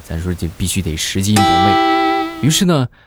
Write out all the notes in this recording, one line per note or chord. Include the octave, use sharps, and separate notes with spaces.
E4 G4